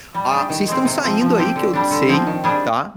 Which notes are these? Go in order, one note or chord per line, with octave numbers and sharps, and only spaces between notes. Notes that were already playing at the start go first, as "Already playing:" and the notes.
G3
D4 G4
D#3
G#3 C4
C3
F3 C4
F3
C4 G4
D3
G3 D4
D3
F3 C4
D#3
G3 D4 G#4